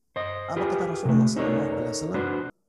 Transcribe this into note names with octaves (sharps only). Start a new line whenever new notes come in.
C5 D#5
F4 G4 G#4 B4
C3 A3
D#4 A4 A#4 C#5 D5
D4 F#4 B4 C5